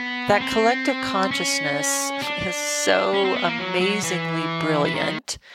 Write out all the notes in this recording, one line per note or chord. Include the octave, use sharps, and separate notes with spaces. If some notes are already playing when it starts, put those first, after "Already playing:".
Already playing: B3
C4
C#4
D4
C#4
C4
B3
A#3
F#3
F#3
E3
E3
D#3